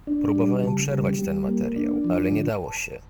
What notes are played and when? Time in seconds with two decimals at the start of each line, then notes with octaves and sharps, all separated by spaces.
0.07 D4
0.36 G3
0.64 C#3
0.91 G3
1.19 G3
1.48 A#3
1.76 D4
2.04 F3
2.32 D3